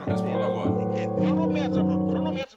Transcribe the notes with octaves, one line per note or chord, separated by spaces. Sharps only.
A2 F#3 D5
C#5
C5
C5
A2 F#3
B4
C5
C#5
F#2 D#3 F#3 C5
B4
F#2 D#3 F#3 C5
C#5
C5
F3